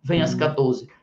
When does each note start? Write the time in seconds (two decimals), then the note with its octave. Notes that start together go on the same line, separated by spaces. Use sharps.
0.16 B2 F#3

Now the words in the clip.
Vem às 14.